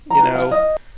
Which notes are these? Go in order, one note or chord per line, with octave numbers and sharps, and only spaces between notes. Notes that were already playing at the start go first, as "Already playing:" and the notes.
A#5
F4 B4 G#5
F5
D#5